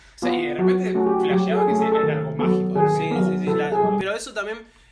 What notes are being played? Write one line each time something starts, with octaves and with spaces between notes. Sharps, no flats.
B3 F4
F#3 F#4
A3 C#4 F#4
G4
F#4
F#3 G4
A4
G#4
A3 C#4
A4
A4
D#3 A#4
F#3 B3 A4
D#3 G#4
F#3 B3 A#4
E3 A4
G#4
G3